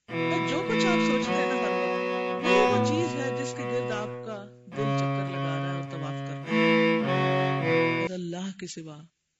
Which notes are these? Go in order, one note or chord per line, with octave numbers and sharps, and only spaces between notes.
B2 E3
E3 A3
F#3 B3
F#3 B3
A2
B2
B2
C#3
C#3
C#3
E3 A3
C#3 F#3
B2 E3